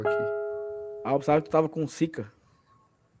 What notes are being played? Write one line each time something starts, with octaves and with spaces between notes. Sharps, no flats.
G#4 E5 F6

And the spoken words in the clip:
aqui. Ah, eu pensava que tu tava com Sica.